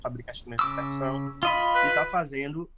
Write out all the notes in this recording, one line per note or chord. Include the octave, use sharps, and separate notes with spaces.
C#3 D6 E6
F4 D#5 B5
B4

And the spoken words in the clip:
fabricar instrumentos de percussão e está fazendo